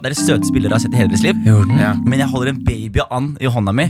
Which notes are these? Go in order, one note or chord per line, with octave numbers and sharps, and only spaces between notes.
G2 E3 G3 D4
C4
A#3
G2 E3 G3 A3
A3
C4
G2 E3 G3 A#3
C4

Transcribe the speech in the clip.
Det er det søteste bildet dere har sett i hele deres liv. Ja. Men jeg holder en baby-and i hånda mi.